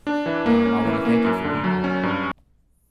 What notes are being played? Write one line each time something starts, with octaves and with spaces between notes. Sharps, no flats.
D4
E3
A#3
C#4
E3
A#3
F#2
D3
F#3
C#4
G2